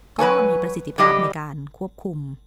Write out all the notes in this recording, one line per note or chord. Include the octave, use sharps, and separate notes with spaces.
F#3 B4 C#5 G#5
D3 G3 G4 D#5